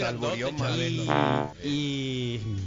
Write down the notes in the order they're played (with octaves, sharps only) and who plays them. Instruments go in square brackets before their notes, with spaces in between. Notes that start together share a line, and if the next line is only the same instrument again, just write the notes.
[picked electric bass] B2
[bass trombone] D2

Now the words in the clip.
Chabelo. y, y,